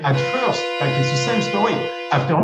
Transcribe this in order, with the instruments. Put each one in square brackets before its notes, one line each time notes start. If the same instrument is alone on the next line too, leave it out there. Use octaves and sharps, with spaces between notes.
[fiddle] F4 B4